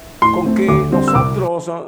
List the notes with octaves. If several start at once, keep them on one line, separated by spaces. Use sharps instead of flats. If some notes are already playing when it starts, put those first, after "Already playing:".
A2 C6
A3 C4
D2 D6
D3 G3 C4
E6
C2 D6